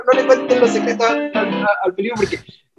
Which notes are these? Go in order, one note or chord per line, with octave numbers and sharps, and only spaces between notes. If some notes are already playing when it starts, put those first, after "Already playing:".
C#4 D#4 G4 A4 C5 D5
B2 A3 B3 C#4 F4 F#4
G#3 C#4 E4 F4
D4
G2 A#3 D4 G#4 A4 D5
E3 G3 C4 G#4 B4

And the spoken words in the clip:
no le cuenten los secretos al, al, al porque